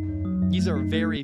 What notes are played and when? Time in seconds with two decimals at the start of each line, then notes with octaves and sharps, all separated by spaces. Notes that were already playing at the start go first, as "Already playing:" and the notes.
Already playing: F#2 D#4
0.09 D#2
0.25 F#3
0.42 F#2
0.59 A3
0.76 D#4
0.93 A3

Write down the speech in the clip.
these are very,